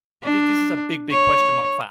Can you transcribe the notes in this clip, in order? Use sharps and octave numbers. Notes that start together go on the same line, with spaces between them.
D4
C#5